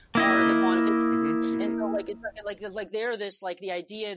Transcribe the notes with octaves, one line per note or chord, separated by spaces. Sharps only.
A#3 E4 D#5